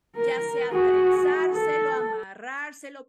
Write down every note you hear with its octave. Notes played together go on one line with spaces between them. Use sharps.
A#4
F#4 G#4
A4